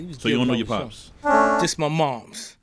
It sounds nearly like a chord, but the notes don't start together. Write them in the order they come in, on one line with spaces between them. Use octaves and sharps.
D4 C#4 A3